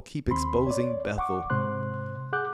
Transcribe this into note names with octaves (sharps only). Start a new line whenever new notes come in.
D#2 C4 B5 C6
C#5 D5
F#5 C#6 D6
G#2 C3 C5 C6 F#6
G#4 F#5 D6 F#6 G6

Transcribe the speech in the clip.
Keep exposing Bethel.